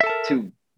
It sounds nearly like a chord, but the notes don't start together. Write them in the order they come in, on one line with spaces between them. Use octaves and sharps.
E5 A4 A5 A#4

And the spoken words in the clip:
to